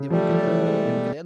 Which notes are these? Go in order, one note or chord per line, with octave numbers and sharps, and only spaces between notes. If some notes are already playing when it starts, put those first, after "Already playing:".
Already playing: C#3
F3 G3 A3
F3
E3
G#3
B2